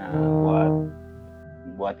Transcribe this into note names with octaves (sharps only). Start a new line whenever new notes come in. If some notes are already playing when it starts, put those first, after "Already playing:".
D#3